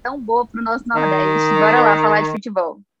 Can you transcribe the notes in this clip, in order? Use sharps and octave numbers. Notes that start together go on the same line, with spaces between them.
D#3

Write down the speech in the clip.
Tão boa para o nosso Nordeste. Bora lá falar de futebol.